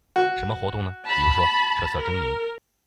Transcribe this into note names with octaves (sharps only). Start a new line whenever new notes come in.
F#4
A5 B5
A#4